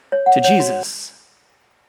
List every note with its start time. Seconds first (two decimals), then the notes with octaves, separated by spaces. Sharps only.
0.12 C#5
0.26 F#5
0.44 C#5
0.60 F#4